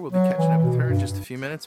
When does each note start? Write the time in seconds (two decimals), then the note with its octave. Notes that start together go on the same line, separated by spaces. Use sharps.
0.12 F#3
0.38 E3
0.62 B2
0.88 G2